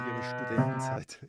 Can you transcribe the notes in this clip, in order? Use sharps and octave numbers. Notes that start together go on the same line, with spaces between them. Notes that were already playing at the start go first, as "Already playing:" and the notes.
Already playing: B2
C3